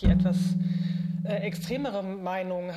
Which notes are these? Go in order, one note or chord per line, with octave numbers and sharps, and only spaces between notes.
E3 F#3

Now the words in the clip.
die etwas äh, extremere Meinungen